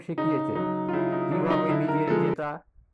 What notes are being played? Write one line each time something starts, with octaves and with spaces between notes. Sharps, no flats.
C#3 D#4
F#3 D#4
F4
C#3 E4
D#4
F#3 D4
D#4
D3 E4
A#4
F3 G#3 A4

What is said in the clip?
শিখিয়েছে। কীভাবে নিজের জেতা